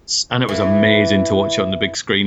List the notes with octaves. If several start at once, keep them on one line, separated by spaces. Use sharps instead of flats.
E3